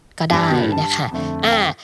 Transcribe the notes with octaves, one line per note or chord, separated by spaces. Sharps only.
G2 G3 A5
A5
F2 D3 A3
G5